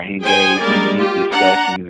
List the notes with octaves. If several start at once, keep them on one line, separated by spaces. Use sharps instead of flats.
G#4 C5 G5 G#5
G3 G#3 A#3 D4 A#4 D5
F4 G4
D4 F#5 A#5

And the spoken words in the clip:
engaged in deep discussions